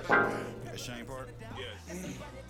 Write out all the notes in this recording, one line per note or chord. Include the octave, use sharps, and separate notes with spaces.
A1 A#2 C#3 G#3 G4 F5